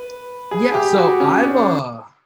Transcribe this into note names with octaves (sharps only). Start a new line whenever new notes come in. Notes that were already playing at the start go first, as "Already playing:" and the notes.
Already playing: B4
G#4
G4
F#4
C#4
D4